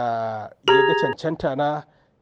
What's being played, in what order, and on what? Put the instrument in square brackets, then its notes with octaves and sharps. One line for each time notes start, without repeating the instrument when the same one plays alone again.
[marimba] G4 [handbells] G#4 A#5 G#6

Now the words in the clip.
ya ga cancanta na